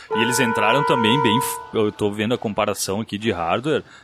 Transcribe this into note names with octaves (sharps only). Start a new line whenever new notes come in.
A4 A#4 A5 B5 F#6